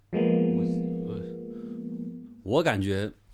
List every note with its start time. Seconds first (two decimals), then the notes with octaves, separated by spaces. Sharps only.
0.13 F3 G#3 A#3 B3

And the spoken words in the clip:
我呃，我感觉